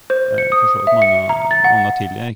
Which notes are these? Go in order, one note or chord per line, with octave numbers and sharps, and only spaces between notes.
C5
C#7
D#6
E5
C#7
A#5
A6
F#5